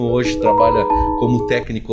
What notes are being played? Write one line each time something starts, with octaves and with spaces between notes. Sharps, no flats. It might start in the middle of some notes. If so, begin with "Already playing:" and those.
Already playing: G#4
B4
D#4
B4
A#5
B4 B5
G#4
D#4 A5
D#4
G#4
G#4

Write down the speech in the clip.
hoje trabalha como técnico